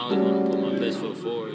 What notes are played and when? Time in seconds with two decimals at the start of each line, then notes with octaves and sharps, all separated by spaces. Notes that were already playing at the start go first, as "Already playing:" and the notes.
0.09 G3 A3 C#4 F#4 G#4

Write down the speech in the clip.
always want to put my best foot forward.